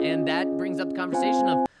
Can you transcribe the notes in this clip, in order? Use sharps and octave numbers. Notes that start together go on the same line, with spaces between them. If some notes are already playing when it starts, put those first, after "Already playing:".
Already playing: C#4 F4 G#4 D#5
C4 F4 C5 F5 G#5